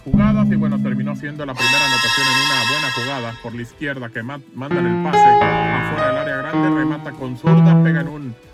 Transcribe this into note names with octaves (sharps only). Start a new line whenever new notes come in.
C#3 G3 G#3 C4
A#5 C6 E6 G#6 A#6
F3
G#4
A1
D#5
D#3
E3